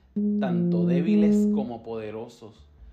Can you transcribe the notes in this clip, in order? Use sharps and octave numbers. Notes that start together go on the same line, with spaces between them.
G#3
F3
G#3